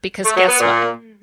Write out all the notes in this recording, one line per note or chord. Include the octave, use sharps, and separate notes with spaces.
A3
F#3
B3
A#2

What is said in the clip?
Because guess what? Mm.